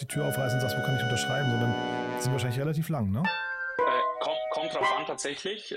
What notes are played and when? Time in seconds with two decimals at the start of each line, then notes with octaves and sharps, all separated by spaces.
0.12 C#2 D#5 F#5
1.37 A#1 B2
3.25 C5 A5 F6 G6
3.79 B4 D#5 E5 C6
4.14 D#5 F#5
4.81 G4 B5 C6